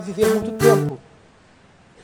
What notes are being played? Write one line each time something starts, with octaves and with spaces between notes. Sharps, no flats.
A3 A4
A3
D3 G4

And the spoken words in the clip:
viver muito tempo.